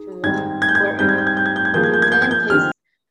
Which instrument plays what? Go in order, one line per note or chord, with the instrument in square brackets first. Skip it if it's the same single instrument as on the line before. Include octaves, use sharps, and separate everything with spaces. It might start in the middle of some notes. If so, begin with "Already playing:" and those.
Already playing: [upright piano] D#4 G#4
[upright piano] G#2 D#3 G3 C4 [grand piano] G#6
[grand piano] G#6
G6
G#6
[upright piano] G#2 G3 C4 [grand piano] G6
[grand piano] G#6
G6
G#6
G6
G#6
G6
G#6
[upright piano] F3 A#3 F4 G#4 [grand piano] G6
[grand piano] G#6
G6
G#6
G6
G#6
G6
[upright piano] D3 F3 C4 D#4 G4 [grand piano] F6